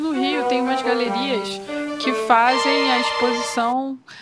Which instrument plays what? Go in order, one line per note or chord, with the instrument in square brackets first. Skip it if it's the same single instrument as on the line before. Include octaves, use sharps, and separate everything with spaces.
[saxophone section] F#4
B3
C4
A#3
G3
D4
D5
A3
[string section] A#4 D5 D#5 A5 C6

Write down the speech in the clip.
no Rio tem umas galerias que fazem a exposição